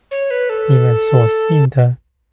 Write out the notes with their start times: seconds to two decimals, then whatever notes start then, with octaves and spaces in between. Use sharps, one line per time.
0.11 C#5
0.31 B4
0.49 A4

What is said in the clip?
你们所信的